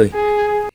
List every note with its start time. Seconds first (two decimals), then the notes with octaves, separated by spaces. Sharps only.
0.14 G#4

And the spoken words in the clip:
hoy.